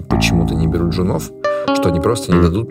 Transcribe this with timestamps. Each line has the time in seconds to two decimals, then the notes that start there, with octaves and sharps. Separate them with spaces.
0.11 A1
1.44 D5
1.68 C#4
2.32 F2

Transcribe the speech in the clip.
почему-то не берут женов, что они просто не дадут